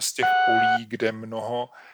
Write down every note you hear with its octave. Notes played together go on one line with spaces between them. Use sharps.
F#5